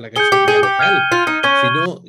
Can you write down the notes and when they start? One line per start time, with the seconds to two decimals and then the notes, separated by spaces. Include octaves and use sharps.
0.16 G#4 G6 C#7 G7
0.32 G4
0.48 G#4
0.63 G4
0.79 F6 G#6 D#7 G7
1.12 F4
1.27 D#4
1.43 C#4 C#6 G#6 D#7 G7